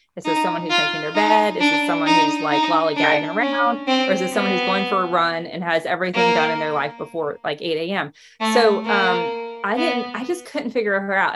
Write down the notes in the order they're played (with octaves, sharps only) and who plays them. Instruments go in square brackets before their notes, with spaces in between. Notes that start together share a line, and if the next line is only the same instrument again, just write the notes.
[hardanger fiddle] D#4
F4
D#4
D4
D#4
D#4
D4
C#4
C4
B3
A#3
A3
A#3
B3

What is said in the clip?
Is this someone who's making their bed? Is this someone who's like lollygagging right. around? Or is this someone who's going for a run and has everything done in their life before like 8 a.m.? So um, I didn't, I just couldn't figure her out.